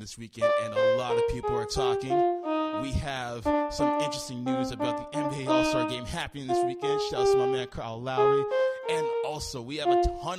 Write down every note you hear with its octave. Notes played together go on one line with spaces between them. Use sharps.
D5
C5
A#4
G#4
G4
F4
D#4
D4
D4
C4
D4
D4
D#4
F4
G#4
G4
G#4
C5
A#4
F4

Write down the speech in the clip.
this weekend and a lot of people are talking. We have some interesting news about the NBA All-Star game happening this weekend. Shout out to my man Kyle Lowry. And also we have a ton